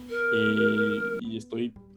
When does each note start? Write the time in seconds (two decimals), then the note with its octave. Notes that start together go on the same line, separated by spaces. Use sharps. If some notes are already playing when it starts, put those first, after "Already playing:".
0.10 A#4